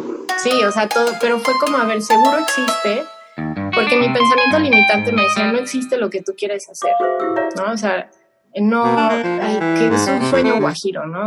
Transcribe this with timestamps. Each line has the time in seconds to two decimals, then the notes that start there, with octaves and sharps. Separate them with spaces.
0.29 F#4
0.51 D#5
0.91 G#5
1.07 F5
1.21 A#4
1.45 C6
1.67 D#5
2.10 A5
2.25 E5
2.48 C#5
2.68 E5
3.38 D#2
3.57 G2
3.73 F#4
3.87 D4
4.01 C3
4.20 C6
4.38 G#5
4.51 G2
4.73 G5
4.97 G#2
5.18 D#5
5.36 G3
6.82 F5 D6
7.00 F#4 G#4 B4 C5 E5
7.20 E4 G4 E6
7.36 C#5 D5 E5 A#5
8.84 B2
8.97 D4
9.09 A#3
9.23 F3
9.39 G3
9.60 E3
9.90 G#2
10.06 G3
10.19 C3
10.32 F2
10.44 A3
10.59 D3